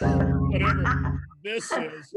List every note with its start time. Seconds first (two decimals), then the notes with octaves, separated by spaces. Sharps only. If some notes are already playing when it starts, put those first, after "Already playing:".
0.01 C2 F2 C#3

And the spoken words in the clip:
Whatever this is.